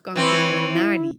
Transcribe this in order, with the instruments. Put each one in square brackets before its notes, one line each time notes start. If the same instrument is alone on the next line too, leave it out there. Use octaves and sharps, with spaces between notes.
[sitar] E3 C4 [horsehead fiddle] B4 C#5
[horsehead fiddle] E4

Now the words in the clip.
kan keren naar die